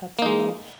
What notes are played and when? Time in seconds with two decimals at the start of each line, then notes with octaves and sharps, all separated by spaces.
0.19 A#3
0.22 D#4
0.26 G#3